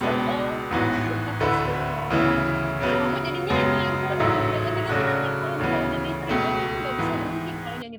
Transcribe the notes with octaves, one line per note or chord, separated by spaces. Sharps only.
C#2 B2 G#3 B3 D4
A1 G#2 E3 B3 F#4
D2 D3 A3 E4 B4
D2 C#3 E3 B3 E4
C#3 F#3 B3
F#2 C#3 G#3 B3
A1 G#2 F#3 A3 E4
C#3 F#3 A3 D4 F#4
D2 C#3 E3 B3
C#2 B2 A3
G#2 E3 B3